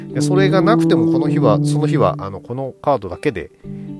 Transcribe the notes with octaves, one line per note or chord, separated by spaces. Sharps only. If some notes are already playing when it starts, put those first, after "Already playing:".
D3
E3
D3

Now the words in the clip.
それがなくてもこの日は、その日はあのこのカードだけで